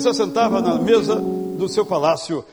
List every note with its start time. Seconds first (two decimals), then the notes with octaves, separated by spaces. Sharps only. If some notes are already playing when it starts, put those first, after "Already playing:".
Already playing: C#4
0.41 A3
0.51 A#3
0.61 B3
0.71 C4
0.82 C#4
0.96 G#3
1.10 F#3
1.25 F#3